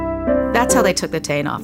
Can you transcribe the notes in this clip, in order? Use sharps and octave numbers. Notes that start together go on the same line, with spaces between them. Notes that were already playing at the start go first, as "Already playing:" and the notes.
Already playing: E4 E5
C4 D5
F#3 C5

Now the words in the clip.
That's how they took the taint off.